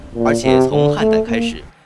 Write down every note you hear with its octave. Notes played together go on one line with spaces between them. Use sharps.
A#2
C3
D3
A3
A#3